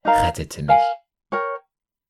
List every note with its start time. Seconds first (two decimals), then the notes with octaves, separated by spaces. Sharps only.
0.05 D#4 A#4 F5 A#5
0.68 A#4 F5 G#5
1.32 A#4 C#5 G5